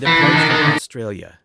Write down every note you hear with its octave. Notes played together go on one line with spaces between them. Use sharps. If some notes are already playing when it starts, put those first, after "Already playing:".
E3
D3
D#3
D#3
D3